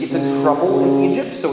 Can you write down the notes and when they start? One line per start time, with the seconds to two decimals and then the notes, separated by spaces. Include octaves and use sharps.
0.11 C#3
0.69 C#3